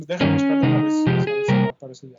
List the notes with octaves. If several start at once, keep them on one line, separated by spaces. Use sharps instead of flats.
G2 D#3 A#3 C#4
C3 D#3 G#3 D#4
C3 F3 G#3 G4
G#4
C3 G3 A#3 A#4